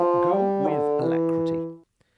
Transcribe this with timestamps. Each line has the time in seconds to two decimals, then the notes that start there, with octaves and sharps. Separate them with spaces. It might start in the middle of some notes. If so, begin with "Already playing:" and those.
Already playing: F3
0.32 G3
0.67 D3
1.01 E3